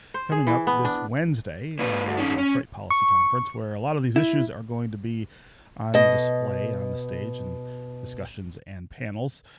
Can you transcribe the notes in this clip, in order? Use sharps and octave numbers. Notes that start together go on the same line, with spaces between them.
C5
G#4
E3
B3
D4
A#2 B4
D2
D#3 C#4
C#4
C#6
E4
B2 D#5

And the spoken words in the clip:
coming up this Wednesday, uh, the Detroit Policy Conference, where a lot of these issues are going to be on display on the stage and discussions and panels.